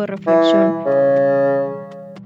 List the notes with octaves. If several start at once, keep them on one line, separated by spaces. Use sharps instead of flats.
E3
C#3